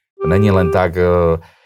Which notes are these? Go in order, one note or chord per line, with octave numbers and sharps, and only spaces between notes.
G4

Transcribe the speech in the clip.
To není len tak...